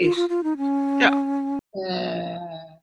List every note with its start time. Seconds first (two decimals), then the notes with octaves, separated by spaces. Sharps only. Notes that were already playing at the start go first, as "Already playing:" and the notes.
0.02 F4
0.16 F4
0.29 F4
0.44 D#4
0.57 C#4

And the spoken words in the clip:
is. Ja. Uh,